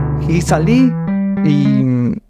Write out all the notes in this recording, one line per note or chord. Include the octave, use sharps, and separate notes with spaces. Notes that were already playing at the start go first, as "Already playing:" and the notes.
Already playing: C#2 B2 D3
D#3
E3
G3
G3
G#3